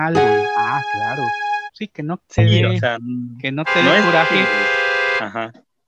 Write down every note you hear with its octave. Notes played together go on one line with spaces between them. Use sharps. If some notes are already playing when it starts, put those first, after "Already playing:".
G#4 F#5 G#5
A2
G4 G#4 B4 C5 F5